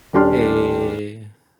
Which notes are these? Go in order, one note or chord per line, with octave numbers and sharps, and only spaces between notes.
D#1 C#4 D4 G4 C6 F6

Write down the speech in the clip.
eh,